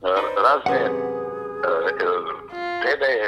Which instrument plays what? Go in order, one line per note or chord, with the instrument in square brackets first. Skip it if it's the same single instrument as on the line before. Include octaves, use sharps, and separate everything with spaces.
[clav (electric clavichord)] D4 D#4 B4 [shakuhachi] C5
[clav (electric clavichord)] G#1 F#2 C3 [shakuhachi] G#4 [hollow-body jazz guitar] B4 F#5
[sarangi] F4